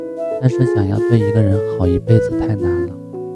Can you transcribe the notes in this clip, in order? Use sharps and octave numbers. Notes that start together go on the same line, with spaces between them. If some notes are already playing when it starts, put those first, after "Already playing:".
E5
F4
F4
A#4
A4
G#4
B4
E4
F4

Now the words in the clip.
但是想要对一个人好一辈子太难了。